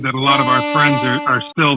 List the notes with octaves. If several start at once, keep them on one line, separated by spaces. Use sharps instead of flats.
D4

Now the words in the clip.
that a lot of our friends are, are still